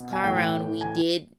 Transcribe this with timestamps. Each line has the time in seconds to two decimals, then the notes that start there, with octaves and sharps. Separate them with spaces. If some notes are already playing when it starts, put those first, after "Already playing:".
Already playing: B2
0.13 G#5
0.24 A2 E3 A3 G5
0.81 G#5